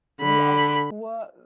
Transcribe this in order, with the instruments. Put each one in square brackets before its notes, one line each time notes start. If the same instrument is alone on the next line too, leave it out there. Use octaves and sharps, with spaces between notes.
[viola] D3 B5